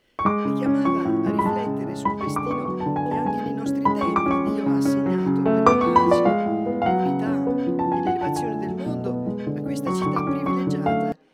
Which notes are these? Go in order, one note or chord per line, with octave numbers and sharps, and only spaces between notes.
C#6
G#3 D6
C#3
C#4
F3 C#6
A2
G#3
B5
G#3 A5
C#3
C#4
G#3 B5
C#6
D3
D6
B3 C#6
F#3 C#6
A5
D3
G#5
B3
A5
G#3 G#5
C#3
C#4
G#3 B5
C#6
F3
D6
C#4 C#6
G#3
C#3
C#4
F#3
C#3
A3
B3 D6
C#6
F3
B5
F3
D5
G#3 F5
A2
B3
F5
F#3 F#5
C#3
C#4
B3
F3
A5
F3
G#5
F3 F#5
A5
D3
G#5
A3
F#3
B2
B3
G#3
D3
C#4
F#3 C#6
C#6
D3
D6
C#4
F#3 C#6
D3
A3 F5